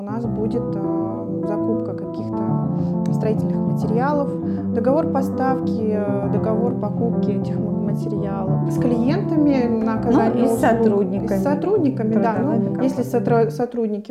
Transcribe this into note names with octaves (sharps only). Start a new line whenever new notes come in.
C3
C2
C2
B3
E3
E4
A2
B3
E3
E4
A2
B3
E3
E4
A2
A3
D3
F2
F2
A3
D3
F2
F2
A3
D3
F2
F2
B3
E3
G2
G2
B3
E3
G2
G2
B3
E3
G2
G2
G3
C3
F2
F2
G3
C3
F2
F2
G3
C3
F2
F2
A3
D3
E4
E2
A3
D3
E4
E2
A3
D3
E4
E2
A3
B2
C4
C2
A3
B2
C4
C2
A3
B2
C4
C2
G3
E3
D4
C3
G3
E3
D4
C3
G3
E3
D4
C3
G3
D3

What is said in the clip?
нас будет а, закупка каких-то строительных материалов, договор поставки, э, договор покупки этих материалов. С клиентами на оказание ну, и услуг. с сотрудниками. И с сотрудниками, да. Ну, если сотрудники